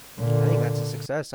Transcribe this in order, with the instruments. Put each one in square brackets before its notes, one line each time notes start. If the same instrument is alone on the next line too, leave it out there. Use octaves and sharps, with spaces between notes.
[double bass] A#2 D3